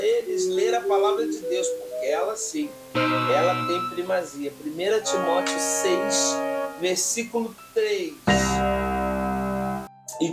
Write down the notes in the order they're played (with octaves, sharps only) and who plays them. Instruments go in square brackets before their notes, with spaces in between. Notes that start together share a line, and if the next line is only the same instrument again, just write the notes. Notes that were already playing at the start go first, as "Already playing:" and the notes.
[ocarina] F#4
G4
D#4
B4
D#5
A4
[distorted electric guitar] B2 [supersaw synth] D#4 C5 F6 [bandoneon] E6
[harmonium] C#4 A#4 C#5 D#5
[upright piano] C2 A#6 F7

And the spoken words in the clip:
eles, ler a palavra de Deus, porque ela sim, ela tem primazia. 1 Timóteo 6, versículo 3. E